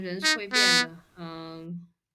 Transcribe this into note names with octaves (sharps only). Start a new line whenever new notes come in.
D#4
B3